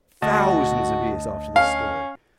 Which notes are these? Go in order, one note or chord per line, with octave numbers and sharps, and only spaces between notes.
D2 F#4 D#5 A5
C#4 F5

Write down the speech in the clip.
thousands of years after this story.